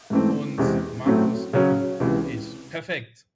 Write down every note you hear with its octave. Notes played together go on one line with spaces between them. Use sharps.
G#2 E3 A3 C4
E2 C3 E3 G#3 C4
A2 F#3 A3 C4
C#3 F#3 C#4
C#2 C3 E3